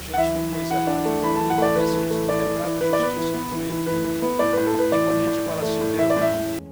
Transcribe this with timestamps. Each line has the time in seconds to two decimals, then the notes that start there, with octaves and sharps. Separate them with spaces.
0.14 F#5
0.17 E3 E5
0.35 E3
0.52 E3
0.70 E3 F#5
0.87 D4
1.05 A3
1.22 E3 B5
1.35 E3 A5
1.50 F#5
1.58 A3 D5
1.75 E3 B4
1.93 E3
2.10 A3
2.29 E3 D5
2.46 E3
2.63 E3
2.81 E3 B4
2.93 D5
2.99 B3 B4
3.16 E3
3.34 B3
3.52 E3
3.69 E3
3.86 E3 B4
4.04 E3
4.22 B3
4.39 A2 D5
4.53 A2 B4
4.67 A4
4.75 A2 B4
4.92 E3 D5
5.10 A2
5.27 A2
5.46 E3
5.62 A3
5.81 A2
5.98 E3 E5
6.10 D5
6.16 A2
6.21 E5
6.34 A2